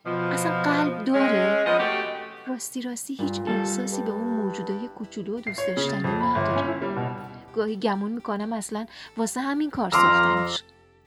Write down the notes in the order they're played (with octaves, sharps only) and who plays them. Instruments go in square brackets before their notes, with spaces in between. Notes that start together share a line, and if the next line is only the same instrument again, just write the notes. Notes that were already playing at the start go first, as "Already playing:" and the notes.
[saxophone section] B2 F3
G#3 C#4
F3 B3 D#5
A3 F#4 G4
[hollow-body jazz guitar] G2 [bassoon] A#2
[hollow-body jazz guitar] G3 A4
[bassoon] G2
[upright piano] C7
C#5
C#3
A6
F2
B5
G1
C#4
E4
G3
B2
[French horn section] F2 [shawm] F5 [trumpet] A#5 [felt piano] C6 D6 E6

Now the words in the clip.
اصلا قلب داره؟ راستی راستی هیچ احساسی به اون موجودای کوچولو دوست داشتنی نداره. گاهی گمون می‌کنم اصلا واسه همین کار ساختنش.